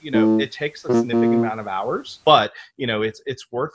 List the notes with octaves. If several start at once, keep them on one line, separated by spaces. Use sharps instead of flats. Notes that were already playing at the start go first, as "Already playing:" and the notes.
A2
B2
A#2
A#2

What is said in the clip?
you know it takes a significant amount of hours but you know it's it's worth